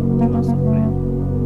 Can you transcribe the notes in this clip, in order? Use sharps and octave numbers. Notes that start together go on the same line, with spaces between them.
A#3
A#3
A#3
A3